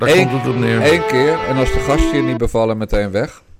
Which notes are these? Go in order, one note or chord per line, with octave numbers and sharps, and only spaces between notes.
B2 F#4
C#3
D3 G4
C#3
G3
A3 A4
B3
A3
A3 G4
E4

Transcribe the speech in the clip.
Daar Eén- komt het op neer. Eén keer. En als de gasten je niet bevallen, meteen weg.